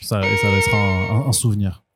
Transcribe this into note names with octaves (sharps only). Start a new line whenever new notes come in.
A#4 C#7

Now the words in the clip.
Ça, et ça laissera un, souvenir.